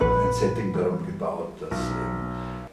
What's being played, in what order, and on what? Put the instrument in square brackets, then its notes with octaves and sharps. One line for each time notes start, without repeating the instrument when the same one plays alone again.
[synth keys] A#1 E3 F#5 [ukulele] B4
[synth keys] E3 G3
[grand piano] B1 [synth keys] A#4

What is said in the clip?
ein Setting darum gebaut, dass eben